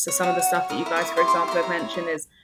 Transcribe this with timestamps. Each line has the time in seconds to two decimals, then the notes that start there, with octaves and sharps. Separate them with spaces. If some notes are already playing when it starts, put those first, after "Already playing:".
0.08 C#5
0.23 F#4
0.39 F#4
0.55 C#5
0.70 A#4 D#6
0.86 E4
0.96 C#6 D#6
1.02 E4
1.16 G4 C6 D6
1.28 C6 D6
1.32 G4
1.48 E4 A#5 C6
1.63 C#5
1.79 C#5
1.94 D#4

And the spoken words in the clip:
So some of the stuff that you guys, for example, have mentioned is